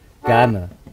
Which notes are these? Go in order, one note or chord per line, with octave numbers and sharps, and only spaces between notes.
D4 F#4 A4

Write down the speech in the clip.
gerne